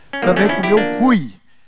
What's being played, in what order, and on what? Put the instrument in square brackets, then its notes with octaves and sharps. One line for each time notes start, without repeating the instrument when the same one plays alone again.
[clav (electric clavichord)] C#4
E2 D3 F3 G3 A#3
A3 C#4
D4
C#4 E4
E4 G4
A#3 D4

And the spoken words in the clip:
também comeu cui.